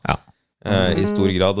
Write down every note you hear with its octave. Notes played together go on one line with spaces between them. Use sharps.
A2
A#2
G2
E3
G#3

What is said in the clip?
Ja. Eh, I stor grad.